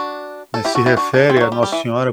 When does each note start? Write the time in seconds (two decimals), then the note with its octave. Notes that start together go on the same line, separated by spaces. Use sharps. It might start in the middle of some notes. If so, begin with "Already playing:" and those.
Already playing: D4 F#4
0.54 A4
0.65 E4 G4
0.75 F#4 A4
0.86 E4 G4
0.97 D4 F#4
1.14 D4
1.30 C4
1.37 E3
1.41 F#3
1.52 G3
1.63 G3
1.72 E3